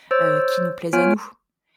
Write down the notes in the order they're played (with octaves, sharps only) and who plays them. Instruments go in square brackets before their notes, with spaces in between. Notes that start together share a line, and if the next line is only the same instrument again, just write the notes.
[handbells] C5 C#5 E6 A6
B3 F4 C#5 G#5 F6 D7